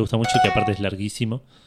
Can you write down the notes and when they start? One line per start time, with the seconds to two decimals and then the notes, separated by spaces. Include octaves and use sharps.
0.24 F#5
0.34 F#5
0.44 F#4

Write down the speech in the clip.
gusta mucho y que aparte es larguísimo.